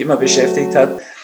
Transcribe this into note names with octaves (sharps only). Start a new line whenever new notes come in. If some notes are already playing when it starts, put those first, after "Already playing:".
F#3 A3 F#4